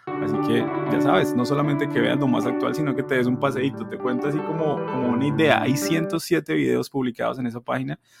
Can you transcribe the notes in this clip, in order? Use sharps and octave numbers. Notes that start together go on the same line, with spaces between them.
D3 F#4
D4 G4
D3 E4
F#4
E4
D4 F#4
D4
D4
D3 E4
D4
D4
G4
D4 F#4
D4
D3
A2
A2
G3
D4 G4
F#4
G3
A4
E3
B4
G3 B4
A4
B4
A2
A2
D4
G3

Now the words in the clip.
Así que ya sabes, no solamente que veas lo más actual, sino que te des un paseíto. Te cuento así como, como una idea. Hay 107 videos publicados en esa página.